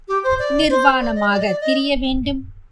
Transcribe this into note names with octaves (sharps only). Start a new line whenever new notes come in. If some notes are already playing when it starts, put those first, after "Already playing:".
G4
C5
D5
C5
D5
D#5
D5
D#5
D5
D#5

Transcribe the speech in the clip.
நிர்வாணமாக திரிய வேண்டும்?